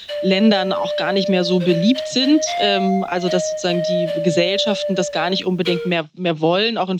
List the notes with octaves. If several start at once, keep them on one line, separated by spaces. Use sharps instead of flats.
D5
C5
D5
D#5
D#5
F5
D#5
D#5
D5
A#4